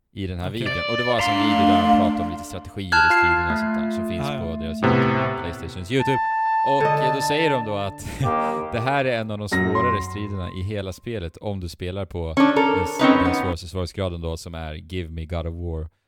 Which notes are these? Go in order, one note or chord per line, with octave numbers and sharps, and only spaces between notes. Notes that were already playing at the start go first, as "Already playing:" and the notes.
D5
A3 D4 F5 A#5 C6
A5 F6 F#6 G#6
F4 C7
A3
A2 C3 B3
A5
D3 D#5
D#2 A#3 G4
F#2 A#6
C6
C#4 D4
A4 A#4
C4 C#4 D#4 B4
B3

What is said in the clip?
I den här Okej. videon. Och det var alltså en video där de pratade om lite strategier i striderna och sånt där som finns Ah, ja. på deras YouTube då, Playstations YouTube. Och eh, då säger de då att det här är en av de svårare striderna i hela spelet om du spelar på den, den svåraste svårighetsgraden då som är Give Me God of War.